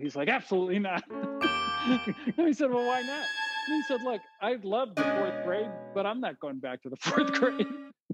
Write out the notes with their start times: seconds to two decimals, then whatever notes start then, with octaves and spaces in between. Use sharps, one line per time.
0.05 G7
1.10 A3 C#4
1.41 D#2 D6 G6 D7 E7 G7
2.81 A5 G#6
4.97 B2 G#3 C#4 D4 D#5
7.10 C#4 C5 D5 D6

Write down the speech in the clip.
He's like, absolutely not. and he said, well, why not? And he said, look, I love the fourth grade, but I'm not going back to the fourth grade.